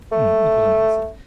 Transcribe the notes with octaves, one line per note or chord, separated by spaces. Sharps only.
A3